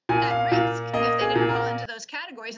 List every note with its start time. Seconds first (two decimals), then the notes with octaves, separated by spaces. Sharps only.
0.09 A#2 G#5
0.31 F5
0.52 A#2 F5
0.93 A#3 D#5
1.21 G#4
1.35 A#2
1.49 A#4